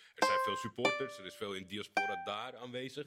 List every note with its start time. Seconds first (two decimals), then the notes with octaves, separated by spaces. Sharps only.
0.22 C5
0.85 D5
1.97 G5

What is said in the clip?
Er zijn veel supporters, er is veel in diaspora daar aanwezig.